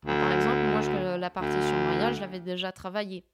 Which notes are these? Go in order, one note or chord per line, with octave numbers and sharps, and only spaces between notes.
D2
D2